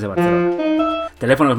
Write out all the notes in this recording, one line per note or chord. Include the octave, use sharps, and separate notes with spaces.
F3
D#4
E5